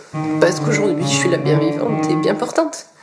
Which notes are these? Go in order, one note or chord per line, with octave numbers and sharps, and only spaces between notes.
D#3
D3
C#3
D3
D#3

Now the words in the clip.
Parce qu'aujourd'hui, je suis la bien vivante et bien portante.